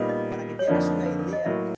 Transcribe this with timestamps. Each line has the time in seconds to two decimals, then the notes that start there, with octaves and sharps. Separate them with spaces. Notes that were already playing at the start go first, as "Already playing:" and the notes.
Already playing: A#2 G3 B3 D#4
0.09 D#5
0.59 C#5
0.68 F2 D3 F3 A#3 D#4 D5
1.06 B4
1.19 A#4
1.33 D#5
1.45 A2 F#3 A#3 E5